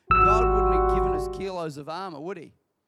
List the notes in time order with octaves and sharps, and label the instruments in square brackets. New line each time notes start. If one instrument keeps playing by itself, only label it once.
[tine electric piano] G#1 E6 [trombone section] G3 F4 F#4